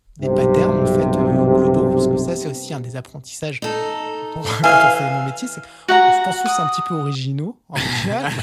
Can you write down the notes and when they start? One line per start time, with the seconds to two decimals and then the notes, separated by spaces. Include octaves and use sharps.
0.21 B1 G2 C3
3.62 D#4 A4
4.64 E3 F5 G#5
5.88 F#4 F#5 A#5
6.46 D#6